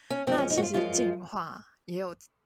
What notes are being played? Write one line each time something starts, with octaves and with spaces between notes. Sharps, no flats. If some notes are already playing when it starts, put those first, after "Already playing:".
C#4
F#2 F3 G#3 C4
C#4
D#4
F#4
F4
F#2 F3 G#3 F4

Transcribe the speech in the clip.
那其实嗯净化也有